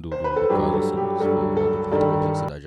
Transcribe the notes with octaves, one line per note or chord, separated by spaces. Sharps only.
C5
B4
A4
G2 F#3 G4
A4
G4
G2 F#3 A4
A4
G2 D#3 G3 A4